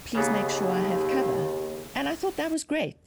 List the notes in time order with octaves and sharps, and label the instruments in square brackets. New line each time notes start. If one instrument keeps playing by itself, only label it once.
[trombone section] D#2 [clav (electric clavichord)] C#3 A#3 B3